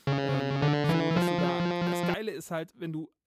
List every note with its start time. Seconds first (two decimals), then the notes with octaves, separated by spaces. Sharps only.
0.07 C#3
0.62 D3
0.89 E3
1.17 F3